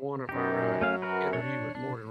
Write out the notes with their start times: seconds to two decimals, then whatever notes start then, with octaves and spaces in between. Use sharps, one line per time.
0.29 F#2 D#4 G4
0.81 A3 C#4 F5
1.02 F#4 A#4 B4
1.33 D4 C#5
1.75 D4